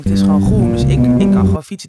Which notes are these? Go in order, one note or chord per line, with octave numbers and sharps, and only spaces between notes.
G2
B1
A#2
C#2
B2
G3
F#2